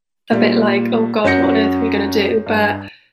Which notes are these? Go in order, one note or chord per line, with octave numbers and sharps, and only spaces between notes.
A#2 G3
F#2 C#4 F#4 G6 A#6 C#7
G2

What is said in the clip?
a bit like, oh God, what on earth are we going to do? But